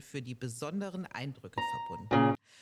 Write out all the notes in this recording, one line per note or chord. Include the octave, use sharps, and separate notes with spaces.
A#5
A#2 C#3